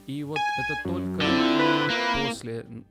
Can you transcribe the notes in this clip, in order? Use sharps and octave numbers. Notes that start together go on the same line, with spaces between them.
G#5
F#2
D3 C4 E4 F4
B4
A#3